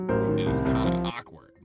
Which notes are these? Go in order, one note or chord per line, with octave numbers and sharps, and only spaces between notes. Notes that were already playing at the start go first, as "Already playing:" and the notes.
Already playing: F#3
A1 A#4 C5
D#3
C2
C2
F3